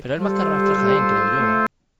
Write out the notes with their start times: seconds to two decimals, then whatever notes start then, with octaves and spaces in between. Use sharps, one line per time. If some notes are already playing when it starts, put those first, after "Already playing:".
0.17 G3 F4 A4 C5
1.38 A3